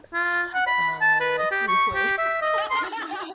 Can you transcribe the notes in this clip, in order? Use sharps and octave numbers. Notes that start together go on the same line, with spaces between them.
F4
F#5
B5
A5
B4
D#5
G4
C#6
G4
E5
D#5
C6